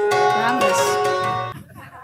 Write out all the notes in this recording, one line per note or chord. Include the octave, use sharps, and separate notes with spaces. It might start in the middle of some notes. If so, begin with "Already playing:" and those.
Already playing: G#3
C#3 F#4
C#3
F#3
C#5
F#3 A#4
G#4
C#3 F#4
F#3 F#4
A#2